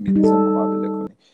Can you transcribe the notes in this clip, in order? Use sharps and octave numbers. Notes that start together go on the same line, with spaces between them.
G3
D#4
A4